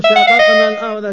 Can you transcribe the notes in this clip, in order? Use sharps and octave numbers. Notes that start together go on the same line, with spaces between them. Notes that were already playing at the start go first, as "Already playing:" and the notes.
E5
F#5
F5
D#5